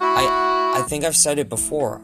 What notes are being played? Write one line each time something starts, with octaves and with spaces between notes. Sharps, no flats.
E4 F#4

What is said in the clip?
I I think I've said it before.